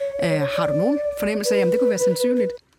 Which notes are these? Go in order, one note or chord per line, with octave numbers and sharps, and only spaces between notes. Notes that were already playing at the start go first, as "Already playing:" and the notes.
Already playing: C#5
D5
B4
B4